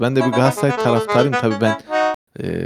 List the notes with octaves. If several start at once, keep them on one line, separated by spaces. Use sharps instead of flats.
C#4 E4
C#4 E4
B3 D#4
G#3
B3
A3
G#3
A3
G#3
A3
B3
C#4
C#4 E4
D#4 F#4